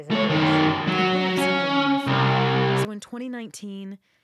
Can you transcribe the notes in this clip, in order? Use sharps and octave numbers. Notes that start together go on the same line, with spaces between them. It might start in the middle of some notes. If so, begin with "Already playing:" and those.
A3 C#5
F#2 D#3
F#3
C#4
C2